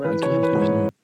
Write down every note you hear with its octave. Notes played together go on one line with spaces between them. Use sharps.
E3 B4
C#5
E3
B4
G#2
C#5